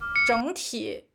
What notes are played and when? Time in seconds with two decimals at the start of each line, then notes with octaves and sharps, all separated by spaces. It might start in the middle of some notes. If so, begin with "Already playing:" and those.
Already playing: D6 F6
0.16 C#7